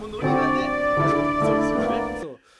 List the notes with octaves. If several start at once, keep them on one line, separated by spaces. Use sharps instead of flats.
D3 C4 F#4 D5
D3 E4
D3 A3 E4
A#3 B3